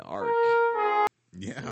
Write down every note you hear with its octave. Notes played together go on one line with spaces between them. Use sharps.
A#4
C4 F4 G#4